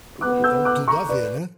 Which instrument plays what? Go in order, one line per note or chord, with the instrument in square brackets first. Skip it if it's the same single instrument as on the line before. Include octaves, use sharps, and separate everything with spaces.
[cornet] B3 [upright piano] D6 F#6
[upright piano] E6 G6
D6 F#6
A#5 C#6
B4 D5